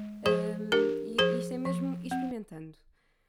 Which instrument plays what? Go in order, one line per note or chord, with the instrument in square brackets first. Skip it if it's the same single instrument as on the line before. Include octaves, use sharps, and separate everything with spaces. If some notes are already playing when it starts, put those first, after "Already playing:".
Already playing: [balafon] G#3
F3 G#4 C5
D4 G4 A#4
F3 G#4 C5
F3
C4